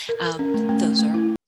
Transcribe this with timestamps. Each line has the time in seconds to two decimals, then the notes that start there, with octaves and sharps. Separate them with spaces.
0.09 A#4
0.24 A#4
0.39 C#4
0.54 A3
0.69 A3
0.84 A3
0.99 A3
1.14 E4